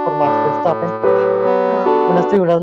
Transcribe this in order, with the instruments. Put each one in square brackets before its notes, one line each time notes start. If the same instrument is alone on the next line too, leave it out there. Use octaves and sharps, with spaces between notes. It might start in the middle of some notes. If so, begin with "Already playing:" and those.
Already playing: [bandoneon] D4 [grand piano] F#4
[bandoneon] A2
A2
[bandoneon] F#3 [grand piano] G4 B4
[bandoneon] B3
[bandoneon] D4 [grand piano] F#4 A4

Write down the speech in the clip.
por Max Verstappen. Unas tribunas